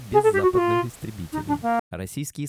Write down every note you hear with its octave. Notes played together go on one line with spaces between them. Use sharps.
G#4
A4
G4
F#4
F#4
F4
D#4
D4
A#3